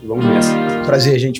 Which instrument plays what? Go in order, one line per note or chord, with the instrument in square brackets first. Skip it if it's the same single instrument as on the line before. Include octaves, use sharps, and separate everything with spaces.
[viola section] D#3 G3 A#3 F4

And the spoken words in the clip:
Vamos nessa. Prazer, gente.